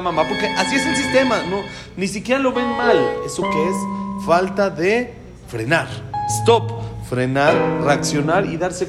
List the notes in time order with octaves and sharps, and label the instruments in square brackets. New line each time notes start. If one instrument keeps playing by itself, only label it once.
[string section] F2 C#3 C4 A5 G#6 C#7
[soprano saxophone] C#4
[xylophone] A4 B4
[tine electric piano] G3 B5 C6
[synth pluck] C3
G#2
G#5
A2
G#2
A1
[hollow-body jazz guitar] C3 D#3 E3 G#3 B4 D#5